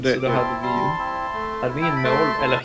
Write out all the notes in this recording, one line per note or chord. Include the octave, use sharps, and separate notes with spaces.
D6
C4 E4 A5 C6
G3 A5 C6
C4 E4
A3
E4
G5
A5
B5
A3 A5 C6
E4